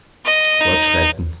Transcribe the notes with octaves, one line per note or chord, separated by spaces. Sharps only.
D#5
D#4